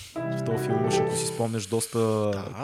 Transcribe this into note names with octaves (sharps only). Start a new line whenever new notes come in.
C3 E3 G3 E4
F#4
E4
G4
A4
G4
A4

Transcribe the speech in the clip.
В този филм имаше, ако си спомняш, доста да.